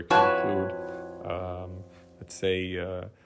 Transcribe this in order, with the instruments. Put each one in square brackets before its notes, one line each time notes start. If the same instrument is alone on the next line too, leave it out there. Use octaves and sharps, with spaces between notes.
[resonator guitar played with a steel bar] F2 E4 F#4 B4 C#5 A5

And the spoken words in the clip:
It can include. Um, let's say uh,